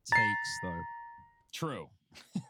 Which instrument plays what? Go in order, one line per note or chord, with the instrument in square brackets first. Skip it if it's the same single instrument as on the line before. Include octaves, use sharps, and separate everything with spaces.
[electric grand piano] A#5 C7 [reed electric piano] A6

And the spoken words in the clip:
takes, though. True,